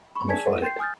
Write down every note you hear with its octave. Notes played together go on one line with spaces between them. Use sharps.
B5 C#6
G#4 D5 G#5 A5 G#6 B6
G#4 E5 F#5
G5 C6 G6 C7
G#5 D#6 F6 G6 A6